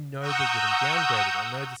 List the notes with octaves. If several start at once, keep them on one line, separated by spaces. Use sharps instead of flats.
F#5 A#5 C#6 D#6 E6 G6